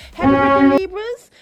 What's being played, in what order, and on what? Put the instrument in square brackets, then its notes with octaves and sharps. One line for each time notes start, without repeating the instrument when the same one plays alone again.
[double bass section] C#4